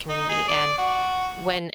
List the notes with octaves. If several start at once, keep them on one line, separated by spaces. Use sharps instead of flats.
D#4
G#4
D5
F#4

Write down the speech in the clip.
community. And when